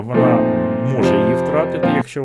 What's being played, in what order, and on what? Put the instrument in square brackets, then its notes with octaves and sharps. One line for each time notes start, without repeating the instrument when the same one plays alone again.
[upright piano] A#2 F3 A3 C4 D#4
F2 C3 F3
A#2 F3 C4 F4